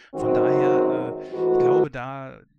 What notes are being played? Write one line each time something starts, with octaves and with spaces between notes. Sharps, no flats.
F#2 D#3 G#3 C4 F#4
G#2 E3 A3 F#4